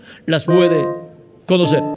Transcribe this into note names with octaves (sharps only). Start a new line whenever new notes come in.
F4 C5 D#5
D4 A4 D#5 A5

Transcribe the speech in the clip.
las puede conocer,